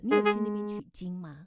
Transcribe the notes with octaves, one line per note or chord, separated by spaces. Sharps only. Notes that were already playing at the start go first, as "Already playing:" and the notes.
G#3 G#4
G#4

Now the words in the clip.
你有去那边取经吗？